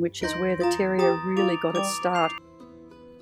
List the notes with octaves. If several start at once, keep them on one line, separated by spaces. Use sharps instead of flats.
D#4 C6 G6 A#6 D7
F4 A#5 D#6 A6
G4 A#5 D#6 A6
F4 D6 A6 D7 F7
G3 D6 A6 D7 F7
G6 C7 F7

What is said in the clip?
which is where the Terrier really got its start.